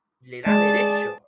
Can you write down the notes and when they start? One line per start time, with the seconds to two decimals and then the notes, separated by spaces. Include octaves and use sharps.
0.46 G#3 G#4 D5 A5